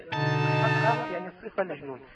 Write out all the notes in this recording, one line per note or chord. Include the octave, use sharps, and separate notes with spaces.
B2 D3 D#4 A5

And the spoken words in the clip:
الحق يعني الصفة الجنون